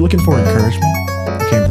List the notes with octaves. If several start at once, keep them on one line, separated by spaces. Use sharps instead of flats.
C#6
E2
A3
A#4
G#5
C#6
C#5
C#2
A4
D4